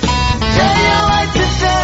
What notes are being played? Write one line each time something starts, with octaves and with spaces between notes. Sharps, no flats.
B3
A3
F#3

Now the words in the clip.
ရေရလိုက်တဲ့